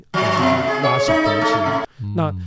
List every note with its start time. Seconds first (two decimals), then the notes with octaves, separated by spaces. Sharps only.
0.14 F3
0.39 B2
0.68 G#4
0.83 C#5
1.08 D#4
1.25 A4
1.41 A3
1.66 C3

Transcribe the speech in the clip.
呃拉小提琴。嗯、那